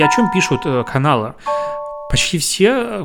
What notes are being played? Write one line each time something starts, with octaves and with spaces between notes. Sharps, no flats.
F#5 A#5 B5 F6 A6
D5 A5 C#6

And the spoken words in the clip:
о чем пишут э, каналы. Почти все